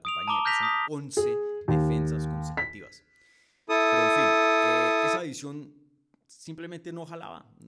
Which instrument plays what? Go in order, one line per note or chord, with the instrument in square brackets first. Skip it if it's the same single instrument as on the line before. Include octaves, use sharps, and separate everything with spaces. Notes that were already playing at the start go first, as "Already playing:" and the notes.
[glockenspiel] D#6 D7 F7
A5 A#5 D6 G7
F6 G6 A#6 B6 F7
D#6 B6
[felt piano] G#4
D#2
B6
[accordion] E4 A4 D#6